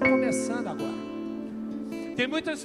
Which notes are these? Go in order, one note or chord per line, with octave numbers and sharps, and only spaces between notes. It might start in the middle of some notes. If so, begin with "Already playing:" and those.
C4 C#7